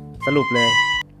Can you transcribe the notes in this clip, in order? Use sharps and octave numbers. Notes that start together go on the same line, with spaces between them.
C6
B5